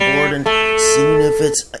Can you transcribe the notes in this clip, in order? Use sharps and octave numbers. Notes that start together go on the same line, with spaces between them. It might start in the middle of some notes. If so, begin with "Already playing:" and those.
Already playing: G3
A3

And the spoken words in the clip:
board and seeing if it's